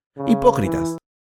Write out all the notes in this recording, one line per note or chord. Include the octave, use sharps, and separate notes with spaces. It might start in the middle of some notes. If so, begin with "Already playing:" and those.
C#3
E3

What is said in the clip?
Hipócritas,